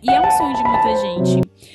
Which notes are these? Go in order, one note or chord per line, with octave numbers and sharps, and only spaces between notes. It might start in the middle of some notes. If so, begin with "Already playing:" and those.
F#5
A5
B5
A5
B5
A5
C5
C3 F#3